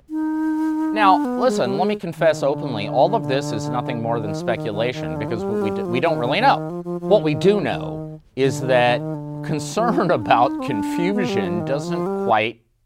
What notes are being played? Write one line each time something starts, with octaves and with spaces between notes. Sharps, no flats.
D#4
D4
B3
G#3
G3
G#3
D#3
D3
D#3
F3
D#3
D#3
D#3
D3
F3
G3
G#3
G3
F3
F3
D#3
D3
D3
D#3
F3
F3
F3
D#3
D#3
F3
D#3
D3
D#3
D3
D#3
D3
F3
D#4
D4
D#4
C4
D4
B3
G3
F3
D#3
F3
G3